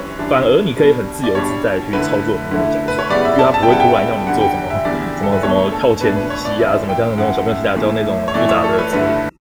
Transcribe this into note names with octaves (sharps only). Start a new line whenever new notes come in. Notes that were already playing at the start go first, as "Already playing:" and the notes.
Already playing: F#2 E3 G3 D4 B4 C#5
F#2 E3 G3 D4
B2 G3 D4
D5
B2 G3 D4 C#5
D3 A3 E4 B4
D3 A3 E4
B4
C#5
C#3 G3 B3 E4 D5
E5
A5
A5
G5
C#3 G3 B3 E4 F#5
G5
E2 D3 G3 F#5
G5
E5
E2 D3 G3 D5
A4
B4
B2 A3 D4 C#5
A4
B2 A3 D4 B4
B4
C#5
D5
F#2 E3 A3 E5
G5
F#2 E3 A3 F#5
E5
A2 E3 A3 E4
C#5
A2 E3 A3 E4 D5
C#5
A4
B4
G2 D3 A3 E4 B4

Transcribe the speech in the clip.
反而你可以很自由自在去操作里面的角色，因为他不会突然要你做什么什么什么跳前膝啊，什么像那种小朋友骑大交那种很复杂的指令，